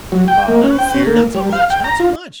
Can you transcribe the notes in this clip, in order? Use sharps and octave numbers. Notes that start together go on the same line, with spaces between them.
F#3
G5
A#3
C#4
G5
C#4
A#3
G3
F5
G5
A#5
F4